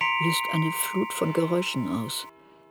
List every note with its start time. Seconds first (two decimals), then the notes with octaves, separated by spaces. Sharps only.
0.01 A#5 C6 B6 C#7 D7 F7